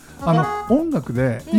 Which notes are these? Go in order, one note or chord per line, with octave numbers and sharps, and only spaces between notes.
C#4
A3
A#3
F#4
G#4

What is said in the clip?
あの音楽でうん。